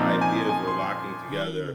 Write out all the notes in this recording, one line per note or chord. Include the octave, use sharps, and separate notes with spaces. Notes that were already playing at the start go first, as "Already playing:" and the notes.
Already playing: A#2 F3 C4 D#4 A#5
G#5
G#5
C6